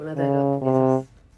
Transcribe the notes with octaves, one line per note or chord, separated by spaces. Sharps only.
C#3
C3